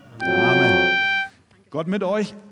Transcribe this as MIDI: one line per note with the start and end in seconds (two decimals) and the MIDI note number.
0.22 0.94 41
0.22 0.94 54
0.22 1.24 79